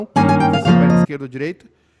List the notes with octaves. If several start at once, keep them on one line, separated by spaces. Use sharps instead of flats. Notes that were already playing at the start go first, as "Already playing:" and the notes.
G2 D#3 A#3 C#4 G#5
G#5
G5
F5
F2 C#3 F3 A#3 F5
D#5